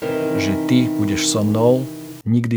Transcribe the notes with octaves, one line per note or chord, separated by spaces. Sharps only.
C3 D#3 E3 D#4 A#4